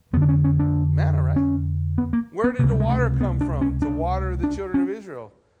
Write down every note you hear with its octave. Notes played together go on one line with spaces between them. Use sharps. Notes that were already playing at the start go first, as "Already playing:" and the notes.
F2 D3 B3
D4
C#4
C#4
D4
C#4
B3
A#3
B3
C#2 C3 A#3
G3
G#3
A3
B3
D4
C#4
D4
D4
C#4